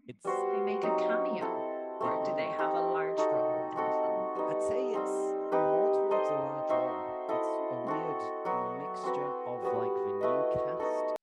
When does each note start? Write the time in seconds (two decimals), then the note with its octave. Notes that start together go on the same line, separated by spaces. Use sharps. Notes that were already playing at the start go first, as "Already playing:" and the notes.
0.25 G3 B3 F#4 C5
0.83 F#3 C4 D#4
1.41 C4 E4 A4
2.01 A3 C4 D#4
2.58 C4 D#4 G4
3.18 D#4 F#4 A4
3.76 C4 F#4 A4
4.35 G3 B3 D#4
4.94 G3 C4 D#4
5.52 C4 D#4 G4 B4
6.11 D#4 A4 C5 D#5
6.69 D#4 F#4 C5 E5
7.29 E4 A4 D#5
7.87 C4 F#4 A4
8.45 F#3 B3 F#4
9.03 C4 F#4 B4
9.62 G3 B3 F#4 B4
10.21 A3 E4 B4 D#5
10.80 B3 D#4 F#4 A4